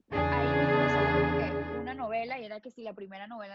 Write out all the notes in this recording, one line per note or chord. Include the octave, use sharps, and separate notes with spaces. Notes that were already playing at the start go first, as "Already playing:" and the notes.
E2 C#3 D4 G#4